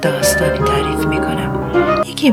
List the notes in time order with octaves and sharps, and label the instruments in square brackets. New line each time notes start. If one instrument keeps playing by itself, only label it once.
[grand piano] G3 [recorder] C5
[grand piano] D2 [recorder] D5
[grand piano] G3 [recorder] C5
[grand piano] D2 [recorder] G#4
[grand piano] D#3
D#3
G3
C2
G3
[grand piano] D4 [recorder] F4
[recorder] D#5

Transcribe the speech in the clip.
داستانی تعریف می کنم. یکی